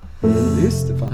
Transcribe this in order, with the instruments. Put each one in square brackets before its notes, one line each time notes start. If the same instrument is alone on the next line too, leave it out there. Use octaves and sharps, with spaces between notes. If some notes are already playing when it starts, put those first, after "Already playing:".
[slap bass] F2 [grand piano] A3
[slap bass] C3